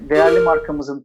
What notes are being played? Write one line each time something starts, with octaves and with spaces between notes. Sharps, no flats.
G4
A#4